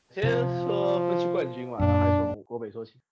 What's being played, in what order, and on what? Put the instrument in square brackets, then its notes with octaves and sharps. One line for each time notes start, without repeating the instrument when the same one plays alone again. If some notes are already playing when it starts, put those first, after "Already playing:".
[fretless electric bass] C3 [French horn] F3
[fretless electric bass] F#2 A#2 [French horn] D4